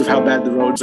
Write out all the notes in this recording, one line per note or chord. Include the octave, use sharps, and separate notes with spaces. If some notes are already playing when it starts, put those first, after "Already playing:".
Already playing: D#4 A4 D#5 A5
A3
C4
C#4 A5